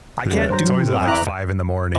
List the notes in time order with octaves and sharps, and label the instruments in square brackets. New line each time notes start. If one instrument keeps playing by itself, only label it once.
[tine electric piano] C#3 G3
[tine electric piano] G2 F#3 [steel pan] C5 A#5
[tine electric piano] C4
[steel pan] E4 E5 D6 [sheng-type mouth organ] A#5 F#6